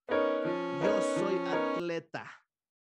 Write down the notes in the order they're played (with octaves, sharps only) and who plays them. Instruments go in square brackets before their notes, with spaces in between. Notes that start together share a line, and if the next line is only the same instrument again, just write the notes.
[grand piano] B3 D#4 A#4 C#5 [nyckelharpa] C#4
[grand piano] F3 [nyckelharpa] C#4
[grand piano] B3 D#4 A#4 C#5
F3
B3 D#4 A#4 C#5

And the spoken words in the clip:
yo soy atleta,